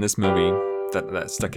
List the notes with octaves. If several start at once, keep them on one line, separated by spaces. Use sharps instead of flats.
G4 B4 D5 F5 G5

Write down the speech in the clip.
this movie that, that stuck